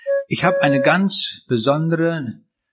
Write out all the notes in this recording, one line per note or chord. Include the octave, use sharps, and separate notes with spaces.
C#5
C#5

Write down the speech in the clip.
Ich habe eine ganz besondere